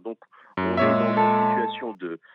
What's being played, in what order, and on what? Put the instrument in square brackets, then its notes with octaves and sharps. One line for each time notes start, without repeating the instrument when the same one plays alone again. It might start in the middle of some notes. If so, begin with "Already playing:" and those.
[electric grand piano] F#2
[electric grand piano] A#2 C#5 E5 [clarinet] G#3
[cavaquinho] A4